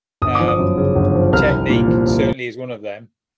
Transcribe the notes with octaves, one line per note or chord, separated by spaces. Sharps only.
G1 D#6
F3 D6
D#6
F#2
C#3
G1
F3
C2 F6
C2
A#2
F3
C2